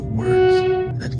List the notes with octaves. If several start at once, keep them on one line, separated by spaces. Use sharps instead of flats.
F#4